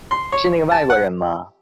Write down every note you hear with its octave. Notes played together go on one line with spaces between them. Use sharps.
C6
C#5
A5
F#5